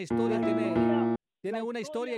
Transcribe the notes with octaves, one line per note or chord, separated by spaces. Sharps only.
A#2
E4
A#2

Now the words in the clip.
historia, tiene, historia, tiene una historia, historia.